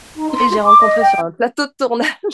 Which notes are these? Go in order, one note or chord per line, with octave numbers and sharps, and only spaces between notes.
D#4
C6
D6
D#5
G5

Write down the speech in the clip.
et j'ai rencontré sur un plateau de tournage,